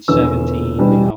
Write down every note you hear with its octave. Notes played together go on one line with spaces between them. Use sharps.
E1 E2 D3 F3 B3 E6
E2 B2 G3 D4